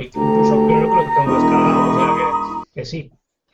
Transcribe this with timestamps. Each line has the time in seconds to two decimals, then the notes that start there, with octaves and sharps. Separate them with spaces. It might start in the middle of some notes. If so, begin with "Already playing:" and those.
0.16 D2 G4 A4 A#5
1.26 E1 D#3 E3 B5 C#6 D#6